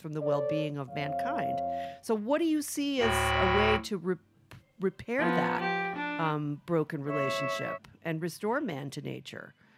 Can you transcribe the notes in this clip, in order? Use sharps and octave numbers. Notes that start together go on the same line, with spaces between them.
A4 C#5 D5
F2 C#5 F5
D2 A2 F#4 G5 B5
F3 B3
G4
D4
C#5 E5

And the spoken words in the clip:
from the well-being of mankind. So, what do you see as a way to re- repair that um, broken relationship and restore man to nature?